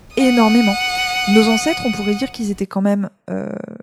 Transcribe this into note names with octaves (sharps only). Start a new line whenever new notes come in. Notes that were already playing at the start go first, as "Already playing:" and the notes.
F#5 D#6